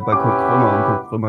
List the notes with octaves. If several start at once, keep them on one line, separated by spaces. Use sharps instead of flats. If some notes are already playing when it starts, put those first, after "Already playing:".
Already playing: F#5 B5
C#4 E4 G4 B4 D6